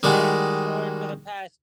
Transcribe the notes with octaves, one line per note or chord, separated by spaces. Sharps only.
D#3 G3 G#3 F#4